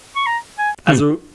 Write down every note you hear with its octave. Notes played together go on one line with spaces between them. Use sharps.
C#6
A#5
G#5